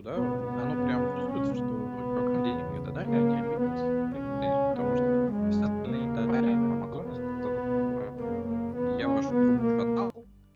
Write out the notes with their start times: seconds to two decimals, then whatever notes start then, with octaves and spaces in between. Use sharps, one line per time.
0.15 C#2 B2 B3
0.44 B3
0.72 F#2 C#3
1.30 C#2 B2 C#4
1.59 B3
1.87 C#2 B2
2.45 E2 C#3
3.02 C#2 C#3 A#3
3.59 E2 B2 B3
4.17 C#2 B2 C#4
4.74 D#2 C#3 B3
5.31 F#2 C#3 G#3
5.89 D#2 C#3 A#3
6.47 F#2 C#3
7.04 E2 B2 B3
7.61 C#2 B2
8.18 F#2 C#3 A#3
8.47 A#3
8.76 E2 C#3 B3
9.04 C#4
9.33 C#2 B2 B3
9.62 A#3